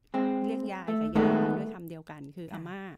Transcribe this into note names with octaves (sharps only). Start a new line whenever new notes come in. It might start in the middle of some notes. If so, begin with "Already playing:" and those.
G#3 C4
A3
D#3 G#3 A3 B3